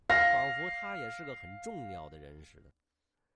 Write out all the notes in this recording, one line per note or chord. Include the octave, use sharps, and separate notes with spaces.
F5 A#6